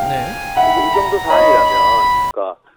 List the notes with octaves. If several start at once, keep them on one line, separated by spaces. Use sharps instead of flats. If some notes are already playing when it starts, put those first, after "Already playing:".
Already playing: F5 G5
G#5
E5 F#5 B5
A#5
C#5 D#5 B5
B5